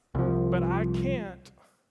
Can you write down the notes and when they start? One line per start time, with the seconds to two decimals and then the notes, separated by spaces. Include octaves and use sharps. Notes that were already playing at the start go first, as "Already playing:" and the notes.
0.15 C2 F3